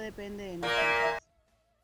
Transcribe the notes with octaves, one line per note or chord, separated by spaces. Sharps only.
A#2 A#3
E5